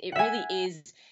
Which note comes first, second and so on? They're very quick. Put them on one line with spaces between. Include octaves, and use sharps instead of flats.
F#5 E5 G#5